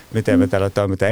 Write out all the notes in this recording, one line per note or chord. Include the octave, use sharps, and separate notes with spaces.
C4